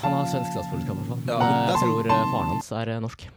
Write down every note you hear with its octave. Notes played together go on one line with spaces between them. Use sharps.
C#3 F3 A#3 C#4 F5 A5
C3 D#3 A#3 C#4
C#3 F#3 A#3 F#5 A#5
A5 C6
C#3 F#3 C4 D#4 A5 C6